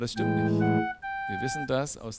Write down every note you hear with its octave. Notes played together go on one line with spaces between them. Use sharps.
A2 E3 G#3 G5
F#5
G5